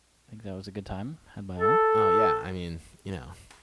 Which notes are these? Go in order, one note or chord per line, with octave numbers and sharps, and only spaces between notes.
A4